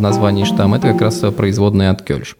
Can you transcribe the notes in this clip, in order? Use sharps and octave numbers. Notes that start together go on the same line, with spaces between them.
G3 E4 G4 G5 A#5 B5
E3 F#3 A3 A#5
F3 A#3 E4 F4 G4 G5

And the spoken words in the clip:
названии штамма, это как раз производная от Кёльш.